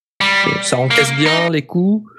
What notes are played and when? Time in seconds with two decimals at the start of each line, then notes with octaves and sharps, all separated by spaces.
0.21 G3
0.91 A#3
1.26 D#4